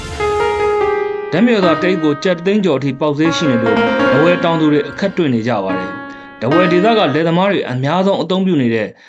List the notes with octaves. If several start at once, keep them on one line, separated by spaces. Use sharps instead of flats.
G#4
A#4
G#4
G4
D#4
C#4
C4
A#3
A#3
C4
C#4
C4
C#4
D#4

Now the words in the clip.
ဓမြသာတိတ်ကိုကြက်သိန်းကျော်ထိပေါက်သေးရှိနေလို့တဝဲတောင်သူတွေအခက်တွေ့နေကြပါတယ်။တဝဲဒေသကလယ်သမားတွေအများဆုံးအသုံးပြုနေတဲ့